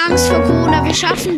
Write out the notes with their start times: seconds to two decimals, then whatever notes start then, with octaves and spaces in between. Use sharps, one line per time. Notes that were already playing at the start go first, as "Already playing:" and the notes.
0.11 E2 B4
0.30 A#3 C#5
0.49 B2
0.68 E2 A#5